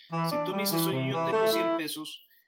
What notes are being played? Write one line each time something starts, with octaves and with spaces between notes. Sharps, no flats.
E3
D4
G3
E3
C3
E3
A3
E4